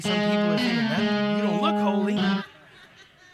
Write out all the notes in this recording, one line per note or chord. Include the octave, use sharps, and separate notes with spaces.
G#3
B3
A#3
A3
G#3
F#3
G3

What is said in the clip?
Some people are thinking that you don't look holy.